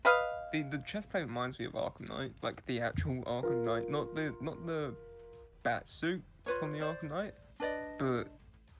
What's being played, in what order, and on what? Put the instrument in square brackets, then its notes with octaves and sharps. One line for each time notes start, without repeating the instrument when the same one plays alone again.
[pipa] B4 D#5 F5
[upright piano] F4 A#4
[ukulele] F4 B4 C#5
C5 D5
D4 B4 D5 D#5